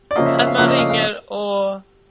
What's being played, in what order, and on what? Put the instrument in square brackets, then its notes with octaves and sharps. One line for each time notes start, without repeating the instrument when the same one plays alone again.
[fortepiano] D5
C#3 F3 A#3 D#5
E5
E5
F5
C#3 F3 A#3 E5
D#5
F5
F5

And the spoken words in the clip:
Att man ringer och...